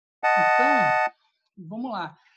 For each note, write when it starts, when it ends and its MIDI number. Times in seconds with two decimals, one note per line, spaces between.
0.24 1.06 75
0.24 1.06 78
0.24 1.06 81